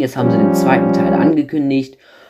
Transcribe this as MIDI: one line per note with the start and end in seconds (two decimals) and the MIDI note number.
0.20 1.28 53
0.20 1.28 55
0.20 1.28 61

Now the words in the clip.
jetzt haben sie den zweiten Teil angekündigt.